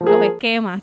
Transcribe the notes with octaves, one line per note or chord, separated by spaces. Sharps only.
F3 A#3 G#4 A#4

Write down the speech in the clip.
Los esquemas.